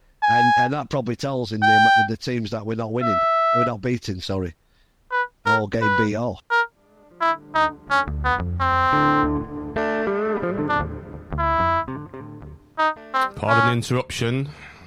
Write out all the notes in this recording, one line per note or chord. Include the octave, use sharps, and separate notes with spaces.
G#5
G5
E5
B4
A#4
B4
A#4
E4
D#4
C#4
B3
C4
D4
E4
D#4
C4
C#4